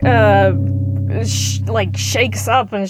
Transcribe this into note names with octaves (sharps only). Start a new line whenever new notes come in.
G2 C3 C#4